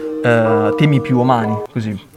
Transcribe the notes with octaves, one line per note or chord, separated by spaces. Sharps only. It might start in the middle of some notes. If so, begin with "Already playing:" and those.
Already playing: D#4 A#4
D#4 A#4 F5 B5 D6
G#4 D#5 F#5 B5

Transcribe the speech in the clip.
uh, temi più umani, così